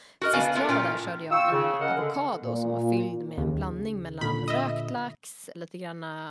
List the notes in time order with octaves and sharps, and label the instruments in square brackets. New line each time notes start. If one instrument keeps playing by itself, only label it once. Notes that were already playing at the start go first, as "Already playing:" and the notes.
[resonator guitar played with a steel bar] F#4 A#4 D#5
C#3 B3 D4 D5 F5 G#5
A3 B3 F4 A4 A#4
A#2 C#4 F4 G5
A2
[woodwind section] F4 G5 C#6 E6
C#3
A#3 C#4 A#4 D#5 F#5
D3
[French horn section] A#2
[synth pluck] D#2 [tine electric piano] C#3
[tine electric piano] A#2 D3 [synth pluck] B5
[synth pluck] D#5 E5